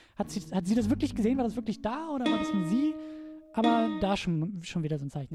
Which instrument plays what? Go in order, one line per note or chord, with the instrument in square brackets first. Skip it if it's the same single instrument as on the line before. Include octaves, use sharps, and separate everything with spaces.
[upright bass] D#3 E4
G1 G#3
G3
A3 C#4
[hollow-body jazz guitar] D#4
D#4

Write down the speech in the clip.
hat sie, hat sie das wirklich gesehen, war das wirklich da oder war das nur sie? Aber da schon, schon wieder so ein Zeichen.